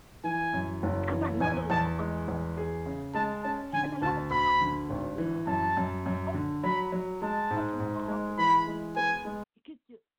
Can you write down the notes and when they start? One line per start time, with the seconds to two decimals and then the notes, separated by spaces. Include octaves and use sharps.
0.24 E3 G#5
0.54 F#2
0.83 F#1
1.11 E3
1.41 E2 G#5
1.70 E2 A5
1.99 G#3
2.28 E2
2.57 G#4
2.86 C#3
3.14 G#3 A5
3.43 C#4 A5
3.73 D3 G#5
4.02 D2 A5
4.31 D2 B5
4.61 D3
4.90 G#1
5.18 E3
5.47 F#2 A5
5.77 F#2
6.06 F#2
6.34 D3
6.64 F#3 B5
6.92 F#3
7.22 G#3 A5
7.51 G#2
7.80 G#2
8.08 G#3
8.38 E3 B5
8.67 G#3
8.96 B3 G#5
9.25 G#3